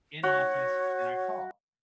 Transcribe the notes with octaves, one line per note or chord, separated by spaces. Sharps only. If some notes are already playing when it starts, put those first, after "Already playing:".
F#4 C#5